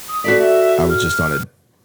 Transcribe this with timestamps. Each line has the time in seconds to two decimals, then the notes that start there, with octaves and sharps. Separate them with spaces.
0.09 D#6
0.24 F#4 A4 D5 B6
0.39 E5
0.90 F6